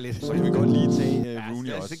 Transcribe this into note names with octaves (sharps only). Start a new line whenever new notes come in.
D3
F3
G3
A#2
C3
D3
F3
D3